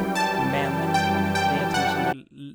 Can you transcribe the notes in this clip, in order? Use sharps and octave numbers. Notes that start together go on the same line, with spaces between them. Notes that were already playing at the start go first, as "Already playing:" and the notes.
Already playing: F#2 E3 G3 G5
A5
G5
G5
F#5